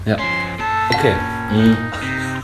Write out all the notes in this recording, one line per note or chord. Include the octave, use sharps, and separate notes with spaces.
F3 C#4 C6
A#2 A4 A5
C#4
D#4
C3